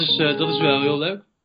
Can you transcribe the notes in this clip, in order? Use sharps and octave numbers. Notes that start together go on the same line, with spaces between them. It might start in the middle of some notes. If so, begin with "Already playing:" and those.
B2 G#3 C#4 A#4
G#4
G#4
B2 G#3 C#4 G#4